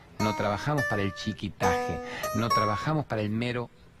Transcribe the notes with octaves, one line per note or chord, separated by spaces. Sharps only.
D#4
D5
B3
D#5
C#5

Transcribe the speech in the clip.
No trabajamos para el chiquitaje, no trabajamos para el mero